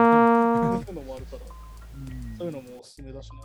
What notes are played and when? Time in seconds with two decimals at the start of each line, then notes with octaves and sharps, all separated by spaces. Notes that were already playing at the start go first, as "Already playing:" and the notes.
Already playing: A#3